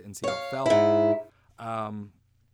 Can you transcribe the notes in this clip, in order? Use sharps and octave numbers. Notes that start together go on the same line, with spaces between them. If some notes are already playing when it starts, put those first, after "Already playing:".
C#5 F5
G#2 E4